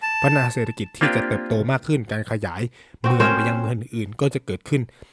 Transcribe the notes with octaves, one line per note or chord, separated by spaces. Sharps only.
A5
A#3 C4 D4 F4 G4
C4 F#4
C4 C#4 A#4 C5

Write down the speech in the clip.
พัฒนาเศรษฐกิจที่จะเติบโตมากขึ้น การขยายเมืองไปยังเมืองอื่นก็จะเกิดขึ้น